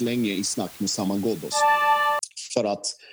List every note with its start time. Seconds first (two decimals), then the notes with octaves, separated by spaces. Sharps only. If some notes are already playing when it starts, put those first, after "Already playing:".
1.54 D5 A5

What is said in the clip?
länge i snack med Saman Ghoddos. För att